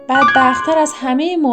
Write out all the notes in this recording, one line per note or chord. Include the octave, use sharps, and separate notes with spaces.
F#6
D6
G#6
F#6
C6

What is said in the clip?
بدبختتر از همه